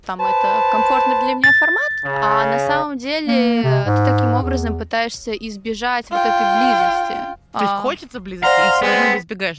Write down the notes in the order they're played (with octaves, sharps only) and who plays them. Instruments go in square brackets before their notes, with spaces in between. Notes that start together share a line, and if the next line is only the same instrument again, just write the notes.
[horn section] B4 C5 A5
[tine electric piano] A6
[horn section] C#3
[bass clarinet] A#3
C3
G#2
E2
[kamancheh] F4 G5
[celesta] C5 D5 F#5 [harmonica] F5 C6 F6 [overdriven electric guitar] A#5
[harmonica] G#3 C4 [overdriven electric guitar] B3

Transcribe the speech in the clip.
там это комфортный для меня формат, а на самом деле ты таким образом пытаешься избежать вот этой близости. То есть А, хочется близости, и все равно ее избегаешь.